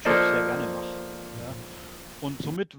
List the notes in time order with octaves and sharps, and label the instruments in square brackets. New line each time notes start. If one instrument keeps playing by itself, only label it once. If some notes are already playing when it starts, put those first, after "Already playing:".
[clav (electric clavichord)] F3 A#3 A4 C5 D5 D#5